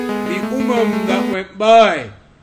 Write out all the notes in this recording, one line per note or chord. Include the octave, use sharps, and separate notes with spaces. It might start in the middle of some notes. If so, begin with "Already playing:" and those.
Already playing: B3 G#4 A4
G#3
G#3
A3
A3
G#3
A3
B3